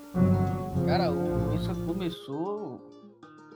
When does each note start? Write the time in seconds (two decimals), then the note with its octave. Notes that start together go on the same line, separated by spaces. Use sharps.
0.14 G1 F2 C3 F#3
0.71 F#1 F2 C3 F3
1.28 A#1 A2